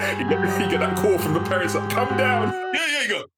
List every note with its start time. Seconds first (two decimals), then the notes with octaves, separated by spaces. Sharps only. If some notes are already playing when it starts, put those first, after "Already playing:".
Already playing: G2 G#4
0.28 F#3 G4
0.74 F#2
1.18 G#2
1.64 G#2
2.09 G#2 F#4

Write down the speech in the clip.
you, get, you, get, that call from the parents like, come down. Yeah, yeah, you go.